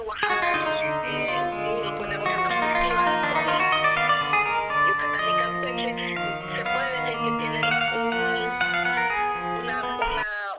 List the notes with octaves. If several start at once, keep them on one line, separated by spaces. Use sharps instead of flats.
G#4
G#3 F#4
F4
D3 D#4
D#4
D3
B3
D3 F4
G#3
D3
G#3
F3 F#4
F#4
A#3 F4
D#4
F3 F4
F4
A#3
D#4
D#3 D4
D#4
D#3 F4
F#4
D#3 D#5
D5
B3 F5
D5
D3
G#4
G#3 A#4
D3 D5
D3
F3 D#5
F3
A#3
F3
D#3 F5
F#3
B3 F5
D#3
A#3
D#3
A#3 F5
F#5
F5
A#3
F3 F#5
B3
F3 F#5
F5
B3 F#5
A#4
B3 G#4
F3
B3
B3
A#4
D3 B4